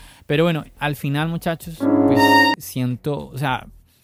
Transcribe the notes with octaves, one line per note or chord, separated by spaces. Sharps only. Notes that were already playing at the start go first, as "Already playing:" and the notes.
G#2 C#4 D4 E4
A#5